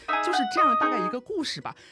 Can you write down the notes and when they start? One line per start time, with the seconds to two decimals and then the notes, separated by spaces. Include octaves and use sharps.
0.08 D#4 G#4 E5
0.33 F#5
0.57 D#5
0.82 D#4 G#4